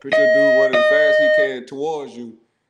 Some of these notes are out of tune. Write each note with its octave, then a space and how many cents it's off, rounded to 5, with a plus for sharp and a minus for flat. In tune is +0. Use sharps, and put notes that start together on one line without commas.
D#5 +20
D#5 -20